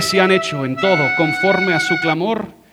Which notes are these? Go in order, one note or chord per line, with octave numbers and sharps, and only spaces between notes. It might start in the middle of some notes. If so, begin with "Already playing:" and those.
Already playing: E5
E5
F#5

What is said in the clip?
si han hecho en todo conforme a su clamor,